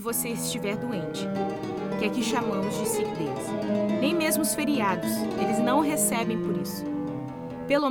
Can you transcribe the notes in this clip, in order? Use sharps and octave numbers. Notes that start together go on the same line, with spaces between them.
E2
E2
E2
C#3
D#3
G3
D#3 G4
G4
D#3
F#4
G3 G#4
B4
D#3
A#3 A4
A4
D#3 C5
C#5
D#2 B4
A#4
D#2 A4
G#4
D#2 G#4
A4
D#2 G4
E4
G#3 E4
D#4
G#3
E4
F3 E4
G#3
A3
D#2
A3 F4
E4
D#2
E4
D#3 G#4
G4
F#4
G#3 G4
D#3
G#3
F3
F3
G2
D3
E2
C3
E2
E2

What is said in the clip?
você estiver doente, que aqui chamamos de sick days. Nem mesmo os feriados, eles não recebem por isso. Pelo